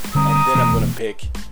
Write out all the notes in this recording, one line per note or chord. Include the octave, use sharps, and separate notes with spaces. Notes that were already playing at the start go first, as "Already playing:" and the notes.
D3 G3 C4 A#5 D#6
B2 E3 A3